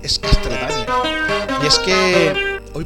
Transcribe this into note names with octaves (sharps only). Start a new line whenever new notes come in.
G3
C3
A4
B3
D#4
G3
C4
C4
A#4
G#3
F#3
G4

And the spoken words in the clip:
es Castlevania. Y es que hoy